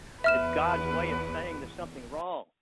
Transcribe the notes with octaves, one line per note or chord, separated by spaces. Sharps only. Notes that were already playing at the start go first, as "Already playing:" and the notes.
E2 B4 E5 F6 E7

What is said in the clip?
it's God's way of saying there's something wrong.